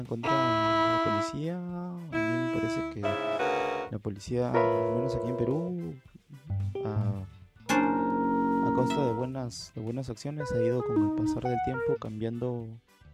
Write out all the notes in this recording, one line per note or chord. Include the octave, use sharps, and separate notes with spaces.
E4
E4
G#2 C#3 E4 G#4 E5
D2 C#3 F#4 A#4 B4
F4 A#4 B4 C#5 E5 B5
G2
G4
A2
F#1 C#4 D4 A#4 C5
E5
B4
G#4
D#4
F#5
A#4